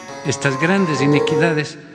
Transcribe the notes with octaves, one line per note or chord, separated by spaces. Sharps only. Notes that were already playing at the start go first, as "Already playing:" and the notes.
Already playing: F#3
C#3
C#3
F3
G#3
C3
A2 A4
C#4 A#4
F#3 A#4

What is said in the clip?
Estas grandes inequidades